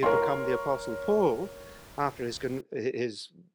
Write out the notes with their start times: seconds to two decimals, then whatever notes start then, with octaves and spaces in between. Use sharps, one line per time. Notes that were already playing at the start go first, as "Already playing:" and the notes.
0.03 A#4 C#5 C6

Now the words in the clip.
had become the Apostle Paul, after his, his